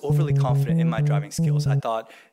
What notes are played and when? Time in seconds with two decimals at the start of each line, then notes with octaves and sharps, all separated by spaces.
0.10 D3
0.30 C#3
0.49 C#3
0.69 E3
0.98 D3
1.38 E3
1.46 D3
1.66 C#3